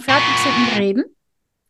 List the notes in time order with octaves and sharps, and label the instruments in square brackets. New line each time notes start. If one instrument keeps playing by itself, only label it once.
[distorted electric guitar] A#2 B3 [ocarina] C#6